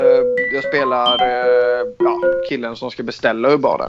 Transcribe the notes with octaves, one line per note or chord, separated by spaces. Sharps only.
B4
B6
C#5
C6
G7
F#5
B4
F4
C5